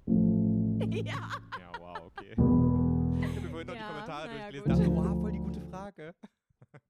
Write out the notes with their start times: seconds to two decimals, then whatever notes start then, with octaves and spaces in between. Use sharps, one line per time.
0.07 A1 A2 F3 A3
2.37 E1 E2 B2 B3
4.66 D2 D3 F3